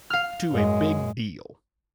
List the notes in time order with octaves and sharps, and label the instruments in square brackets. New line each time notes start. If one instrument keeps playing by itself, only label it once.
[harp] F5 F6
[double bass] F#2 G#3